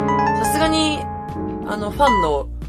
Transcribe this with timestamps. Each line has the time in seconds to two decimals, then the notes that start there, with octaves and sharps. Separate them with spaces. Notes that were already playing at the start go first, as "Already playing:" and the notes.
Already playing: D3 G#3 C#4 G#4
0.08 B5
0.19 G#5
0.27 A5
0.45 G#5
1.35 G#2 F#3 A3
2.07 B5